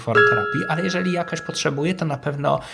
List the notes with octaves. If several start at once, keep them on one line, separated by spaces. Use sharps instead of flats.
G#4 E6 F6 G#6